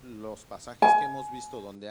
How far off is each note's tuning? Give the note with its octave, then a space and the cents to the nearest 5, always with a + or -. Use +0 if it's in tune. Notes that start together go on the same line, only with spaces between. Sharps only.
G#5 +25